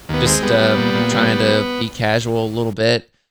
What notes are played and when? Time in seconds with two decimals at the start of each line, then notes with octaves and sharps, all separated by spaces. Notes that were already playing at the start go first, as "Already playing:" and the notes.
0.09 D#2 B3
0.26 G#3 C4
0.42 G3 B3
0.60 G3
0.77 A#2
0.94 A#2
1.11 G3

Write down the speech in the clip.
just uh trying to be casual a little bit.